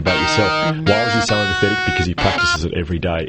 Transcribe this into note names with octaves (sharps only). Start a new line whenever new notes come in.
D#3 D#4
A#3
F#4
D3 C#4
F4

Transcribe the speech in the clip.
about yourself. Mm. Why was he so empathetic? Because he practices it every day.